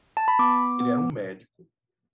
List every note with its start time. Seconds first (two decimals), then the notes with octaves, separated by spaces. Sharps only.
0.17 A5
0.28 B5
0.39 B3 D6
0.80 B3